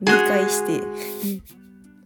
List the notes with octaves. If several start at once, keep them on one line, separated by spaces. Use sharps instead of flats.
G#3 F#4 G#4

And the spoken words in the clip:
2回して、